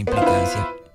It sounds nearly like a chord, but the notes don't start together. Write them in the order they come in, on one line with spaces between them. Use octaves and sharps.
B3 C5 F4 E4 B4